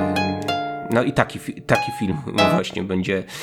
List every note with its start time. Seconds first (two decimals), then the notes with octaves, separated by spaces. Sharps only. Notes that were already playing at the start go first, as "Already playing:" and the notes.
Already playing: D3 G#3 D4 F4
0.16 G#5
0.48 F5
1.75 G#5
2.38 E3 G#3 D4 E5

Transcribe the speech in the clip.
no i taki, taki film właśnie będzie,